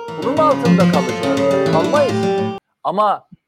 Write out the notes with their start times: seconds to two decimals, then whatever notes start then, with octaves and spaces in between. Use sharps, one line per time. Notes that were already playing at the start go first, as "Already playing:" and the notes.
Already playing: A#4
0.08 E3
0.22 C#3
0.37 C#3
0.51 F3
0.65 F3
0.80 F3
0.93 F3 A4
1.09 F3
1.23 C#3
1.37 C#3
1.51 G3
1.66 E3
1.73 D4
1.80 E3 E4
1.94 A2 F4
2.09 A2 G4
2.23 G3
2.38 A2